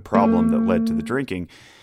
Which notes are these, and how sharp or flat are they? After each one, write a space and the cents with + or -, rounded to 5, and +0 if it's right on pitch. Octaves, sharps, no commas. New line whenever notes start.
A3 +45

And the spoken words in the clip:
problem that led to the drinking